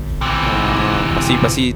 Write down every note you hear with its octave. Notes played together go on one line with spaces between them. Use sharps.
C3 E3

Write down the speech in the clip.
Uh, pasti pasti